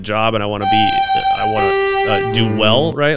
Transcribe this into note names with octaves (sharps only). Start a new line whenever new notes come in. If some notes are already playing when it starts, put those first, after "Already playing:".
G5
G4
A2